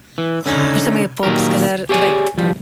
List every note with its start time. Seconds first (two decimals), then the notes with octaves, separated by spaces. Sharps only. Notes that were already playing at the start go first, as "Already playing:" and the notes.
0.18 E3
0.46 D3 C#4 D#4
1.23 A#2 D#3 F#3 G4 A#4
1.89 G4 G#4 C#5 D5 G#5
2.38 F3 G3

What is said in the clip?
Claro. Mas também a pop, se calhar. Bem,